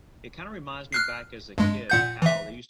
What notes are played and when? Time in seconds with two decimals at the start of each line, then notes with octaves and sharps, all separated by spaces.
0.92 F6 F#6 C7
1.58 G2 G#3
1.90 A#2 F#5 G6
2.22 E3 E5